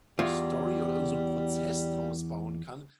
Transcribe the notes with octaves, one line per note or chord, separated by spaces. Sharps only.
E2 G3 F4